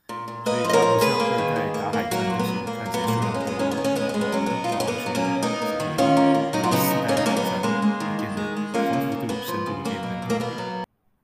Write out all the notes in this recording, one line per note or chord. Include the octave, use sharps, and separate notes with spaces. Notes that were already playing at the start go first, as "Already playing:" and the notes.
A#2
A#2
A#3 B4 D#5
F3 D#5
A#4 C#5
A#2
A#3 G#4 B4
A#3
D#3
D#3
A#3
A#3
F#3 F#4 A#4
A#2
B3
A#2
A#3
F#3
B3
A#2 A#3
G#3 B3
C#4
G#3
B3
D#3 C#4
B3
D#3
C#4
G#3 B3
G#3 C#4
B3
F#3 C#4
B2 B3
F4
B2 D#4
C#4
A#3 B3
F#3
A#3 C#4
B2
A#3 B3 D#4
A#3
D#3
D#3 C#4 F4
A#3
A#3
F#3 D#4
F4
C#3 B3 D#4
C#3
A#3 C#4
D#4
F#3 A#3 C#4
B3
C#3
G#3 A#3
G#3
D#3
D#3
G#3
G#3
F3 A#3 C#4
C#3
C#3
A#3 B3
F3
C#3
F#3 A#3
B2
B2
A#3
A#3 B3
F#3